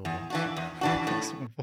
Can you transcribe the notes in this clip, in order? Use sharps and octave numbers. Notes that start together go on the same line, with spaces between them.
E2
E3 D4 F#4
E2
E3 D4 F#4
A2